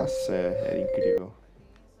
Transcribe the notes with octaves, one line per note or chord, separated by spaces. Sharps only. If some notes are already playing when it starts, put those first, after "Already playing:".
Already playing: C5
C#5
C#5
C5
C5
A#4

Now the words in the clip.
Nossa, é, era incrível.